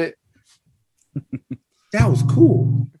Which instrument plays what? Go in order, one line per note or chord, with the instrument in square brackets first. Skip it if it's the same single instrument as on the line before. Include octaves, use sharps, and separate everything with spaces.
[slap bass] A#2 C#3 E3 F3